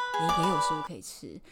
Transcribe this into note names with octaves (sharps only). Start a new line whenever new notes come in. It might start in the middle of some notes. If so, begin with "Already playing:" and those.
Already playing: B4
G#4
D5 D6
B4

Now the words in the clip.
诶，也有食物可以吃。